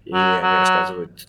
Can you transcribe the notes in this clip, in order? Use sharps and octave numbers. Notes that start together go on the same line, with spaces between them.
F#3
F#3